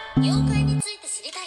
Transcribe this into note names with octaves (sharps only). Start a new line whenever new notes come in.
D3 C4
D2
D3